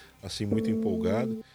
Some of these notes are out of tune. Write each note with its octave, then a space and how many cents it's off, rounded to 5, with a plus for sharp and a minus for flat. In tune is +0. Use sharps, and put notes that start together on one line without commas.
A3 +20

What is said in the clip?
assim muito empolgado